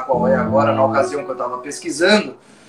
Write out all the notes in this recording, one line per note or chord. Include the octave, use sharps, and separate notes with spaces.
F1
A2
F#4